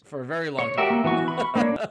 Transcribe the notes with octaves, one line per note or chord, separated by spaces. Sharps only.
C#5
F#4 G4 A#4 E5
A#3
E3 B3 F#4 C#6
B5 C#6
A#3 D4 C#5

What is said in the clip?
for a very long time.